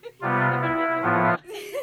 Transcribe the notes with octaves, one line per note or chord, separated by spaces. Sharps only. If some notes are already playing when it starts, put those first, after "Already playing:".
C3 G3 B3 F4
E4
A2 F3 B3 F4